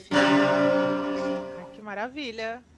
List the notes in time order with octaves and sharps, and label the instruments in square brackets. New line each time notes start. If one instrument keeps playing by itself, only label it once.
[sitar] F#2 C3 G3